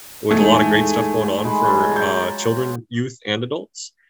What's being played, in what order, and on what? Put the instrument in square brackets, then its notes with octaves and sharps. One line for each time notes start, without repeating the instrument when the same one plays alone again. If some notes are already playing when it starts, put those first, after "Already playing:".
[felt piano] E2 G#2 [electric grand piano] A3 [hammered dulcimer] G#4
[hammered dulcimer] G#3 B5
F#3 F4 G#4
[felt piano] A#5 G6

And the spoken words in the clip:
with a lot of great stuff going on for uh, children, youth, and adults.